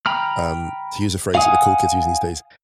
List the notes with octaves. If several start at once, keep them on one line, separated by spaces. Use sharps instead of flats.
G5 A#5 B5 F6
F5 F#5 G#5 D#6